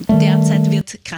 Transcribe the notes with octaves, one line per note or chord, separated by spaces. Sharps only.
D#3 G3 A3